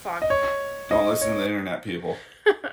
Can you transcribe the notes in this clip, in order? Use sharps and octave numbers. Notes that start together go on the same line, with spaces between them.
D#5
C#5
D#5
C#5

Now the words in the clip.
fuck. Don't listen to the internet, people.